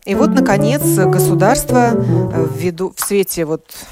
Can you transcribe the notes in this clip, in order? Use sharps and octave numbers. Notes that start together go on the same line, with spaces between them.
A3
F#3
C4
D3
D4
D3 E4
F#4
F#4
E4
D4
C3 B3
A3
G3
B2
E3
F#3
A2
C3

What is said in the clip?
И вот, наконец, государство ввиду, в свете вот